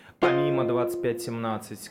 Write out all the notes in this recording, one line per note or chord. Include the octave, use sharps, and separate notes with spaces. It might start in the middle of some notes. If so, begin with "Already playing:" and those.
F4 C5 D#5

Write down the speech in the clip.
помимо 25-17?